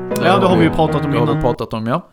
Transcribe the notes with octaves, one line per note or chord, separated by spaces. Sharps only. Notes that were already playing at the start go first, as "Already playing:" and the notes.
Already playing: B2 F#3
G#3 B4
C#5
B4
E2
D#3
D#3